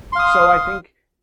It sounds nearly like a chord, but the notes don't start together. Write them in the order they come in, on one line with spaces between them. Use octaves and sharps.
C6 F5 D#6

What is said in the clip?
so I think,